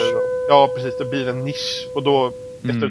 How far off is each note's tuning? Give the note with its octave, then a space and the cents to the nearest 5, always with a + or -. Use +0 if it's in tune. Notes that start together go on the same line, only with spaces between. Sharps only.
B4 +35